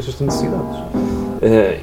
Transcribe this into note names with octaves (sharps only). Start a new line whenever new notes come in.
C#2 B2 A#3 E4 G4
A#1 G#2 G3 B3